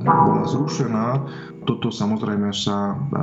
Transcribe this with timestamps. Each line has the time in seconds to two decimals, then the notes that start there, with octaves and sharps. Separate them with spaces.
0.06 C#3 E3 F#3 G3 A#3 B3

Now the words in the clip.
bola zrušená. Toto samozrejme sa